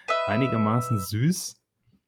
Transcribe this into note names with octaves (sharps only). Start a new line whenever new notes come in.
B4 D#5 E5